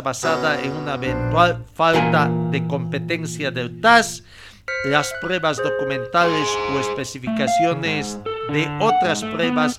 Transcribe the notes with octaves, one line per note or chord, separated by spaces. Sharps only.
B2 C#4
A#1 D4 C5 F#6
A#2 E3 F4 A#4 G#5
C5 F6 B6 C#7
E5 F#6
G#4 C5
G#4 C5
A3
F5
C#3
G#2
A4
D3
F#5
G#2
A3
B3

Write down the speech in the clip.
basada en una eventual falta de competencia del TAS, las pruebas documentales o especificaciones de otras pruebas